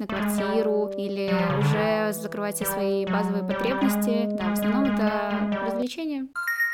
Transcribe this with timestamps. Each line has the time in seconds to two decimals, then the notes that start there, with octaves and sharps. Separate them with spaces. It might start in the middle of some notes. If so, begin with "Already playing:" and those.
0.09 A3
0.16 G#3
0.38 G3
1.28 F#3
1.39 F3
1.50 C#3
1.61 D3
1.73 E3
2.61 G3
3.07 F#3
3.51 G3
3.67 G3
3.81 G#3
4.41 G#3
4.62 G#3
4.85 G#3
5.07 A3
5.30 G#3
5.52 G3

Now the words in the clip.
на квартиру или уже закрывать все свои базовые потребности. Да, в основном это развлечение.